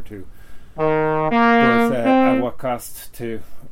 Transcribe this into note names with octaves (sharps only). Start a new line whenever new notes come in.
D#3
A#3
C4